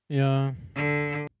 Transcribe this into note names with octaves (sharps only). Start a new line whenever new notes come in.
D3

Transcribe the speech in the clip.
Ja.